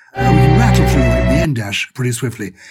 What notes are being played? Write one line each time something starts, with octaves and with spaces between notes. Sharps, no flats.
B1 B2 F#3 G4
E5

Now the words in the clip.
Uh, we can rattle through the, the N dash pretty swiftly.